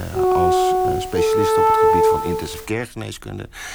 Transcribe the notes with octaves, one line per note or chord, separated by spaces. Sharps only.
F#4
A4